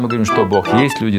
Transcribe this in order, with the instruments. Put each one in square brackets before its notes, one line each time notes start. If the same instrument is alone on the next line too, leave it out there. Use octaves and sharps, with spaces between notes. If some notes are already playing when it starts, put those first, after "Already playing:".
[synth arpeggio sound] E6
[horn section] B2 B3 E4 [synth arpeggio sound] D6
[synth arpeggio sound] F#6
[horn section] E3 D4 F#4 [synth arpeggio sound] D6
[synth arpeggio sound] B5
A5